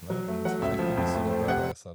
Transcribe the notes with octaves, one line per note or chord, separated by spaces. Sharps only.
F#3
A3
F#3 F#5
C#2 E5
F3
F2
A3
C4
C3 F#5